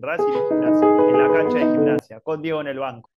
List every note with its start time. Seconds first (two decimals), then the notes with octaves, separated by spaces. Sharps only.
0.19 G#4
0.35 B4
0.51 D#4
0.66 D#4
0.82 G#4
0.98 B4
1.14 G#4
1.29 B4
1.45 B3
1.61 D#4
1.77 D3